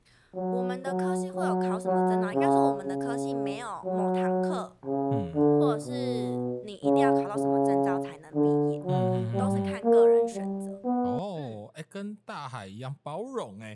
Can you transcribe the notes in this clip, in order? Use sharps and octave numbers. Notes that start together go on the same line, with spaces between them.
F#3
F#3
F#3
F#3
C#3
C#3
F#3
C#3
D3
B2
C#3
C#3
D3
F#3
G3
A#3
G3
B3